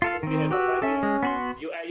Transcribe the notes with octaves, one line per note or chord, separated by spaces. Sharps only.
F4 A4 F5
D#3 C4
F#4 G4 B4 E6
C#4 A4 E5
G#3
B3 F#4 C6